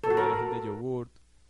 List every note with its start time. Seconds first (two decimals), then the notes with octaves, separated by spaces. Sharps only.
0.04 A4
0.10 F#4
0.17 A#4